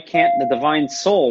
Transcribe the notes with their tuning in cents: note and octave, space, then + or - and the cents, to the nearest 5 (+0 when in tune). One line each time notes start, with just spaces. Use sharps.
F5 -15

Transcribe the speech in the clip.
can't the divine soul,